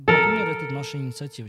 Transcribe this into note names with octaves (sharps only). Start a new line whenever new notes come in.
A4 A#4